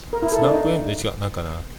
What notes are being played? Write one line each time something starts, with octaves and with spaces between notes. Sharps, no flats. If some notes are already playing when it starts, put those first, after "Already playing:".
A#4
E4
A4
D4
D#4